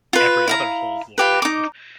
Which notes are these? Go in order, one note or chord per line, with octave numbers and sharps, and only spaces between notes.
F4 B4
E4 F5 A#5
F4 G4 B4
D#4 D6